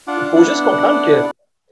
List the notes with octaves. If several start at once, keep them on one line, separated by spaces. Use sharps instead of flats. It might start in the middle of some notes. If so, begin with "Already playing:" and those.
D4 F4 F#5 D6
B3 D4 E4 D5 F#5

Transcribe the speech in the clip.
il faut juste comprendre que